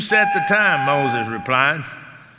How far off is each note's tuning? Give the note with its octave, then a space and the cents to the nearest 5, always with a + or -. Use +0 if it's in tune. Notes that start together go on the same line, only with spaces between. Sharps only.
G5 +45
G5 +45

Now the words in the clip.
set the time, Moses replied.